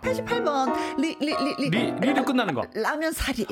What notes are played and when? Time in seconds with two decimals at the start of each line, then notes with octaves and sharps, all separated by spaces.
0.03 A2 A3
0.29 E3 A#3 C4 F#5 F6
0.66 D#4 F#4 D#5 F5 A#5 C#6
1.31 D#5 F5 C#6
1.73 B2 D3 C4 D4 E4 F4
2.06 B3 D4 G4 C#5 E5